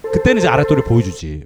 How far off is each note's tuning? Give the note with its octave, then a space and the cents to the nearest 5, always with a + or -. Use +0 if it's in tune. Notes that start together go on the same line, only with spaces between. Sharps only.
A4 +20 C5 +0